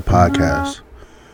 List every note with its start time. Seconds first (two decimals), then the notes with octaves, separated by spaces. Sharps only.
0.09 G2 A#2 A#3
0.28 C#4
0.46 F2 C#4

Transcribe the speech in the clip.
Podcast.